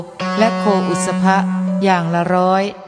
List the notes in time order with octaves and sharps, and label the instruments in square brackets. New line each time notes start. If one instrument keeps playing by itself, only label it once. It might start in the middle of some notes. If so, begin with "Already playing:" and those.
[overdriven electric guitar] F#3 C#5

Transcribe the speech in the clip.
และโคอุสภะอย่างละร้อย